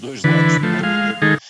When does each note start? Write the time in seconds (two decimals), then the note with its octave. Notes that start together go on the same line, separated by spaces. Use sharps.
0.24 D3 E3 B4
0.63 F3 A3
0.83 G#3 F5
1.22 D#3 G#3 D#4 G#4 A4